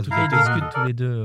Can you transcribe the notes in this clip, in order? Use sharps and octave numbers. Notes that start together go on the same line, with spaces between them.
E4 F5 A#5
A4 A#4 F5
F#4 D#5 F6
A4 D#5
A4 A#4 D5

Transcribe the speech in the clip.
En tout cas, ils discutent vous? tous les deux.